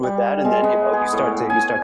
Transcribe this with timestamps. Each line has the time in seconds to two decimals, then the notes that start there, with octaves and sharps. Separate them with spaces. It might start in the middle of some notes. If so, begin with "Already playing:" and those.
0.03 G3
0.45 G#3
0.64 B3
0.93 G#4
1.13 A2
1.50 G#5